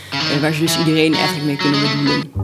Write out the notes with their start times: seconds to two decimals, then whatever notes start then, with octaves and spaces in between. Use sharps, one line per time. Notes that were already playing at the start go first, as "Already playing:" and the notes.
0.13 C#3
0.20 D#3
0.67 E3
1.14 F#3
1.61 F#3
1.74 G#3
1.85 A3
2.07 B3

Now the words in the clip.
uh, waar ze dus iedereen eigenlijk mee kunnen bedoelen.